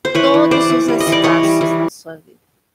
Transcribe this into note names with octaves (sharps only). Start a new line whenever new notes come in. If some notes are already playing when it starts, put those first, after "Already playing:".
C5
E3 B4 C#5
E3
E3 C5 D5
E3
G3
D#5
E3
D5
E3 C#5 D#5
G3
E3